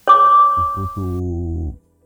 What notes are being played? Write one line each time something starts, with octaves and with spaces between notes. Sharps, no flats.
C#5 D6